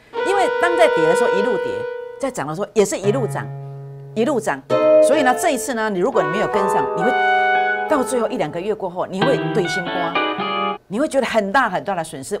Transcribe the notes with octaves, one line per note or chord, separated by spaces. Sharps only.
A#4 B4
C#3
D#4 A4 C5 D#5
F4 A4
F#4 B4
G#3 G4 A5
F#5
G#5
A4
D#3 E3 E4 G4
F#5
C#4 E4 A4
D#4 F#4 G#4 B4 D5
G3 F4 G#4 D5